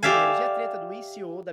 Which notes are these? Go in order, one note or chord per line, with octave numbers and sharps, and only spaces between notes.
G4 D5 E5 F5 G#5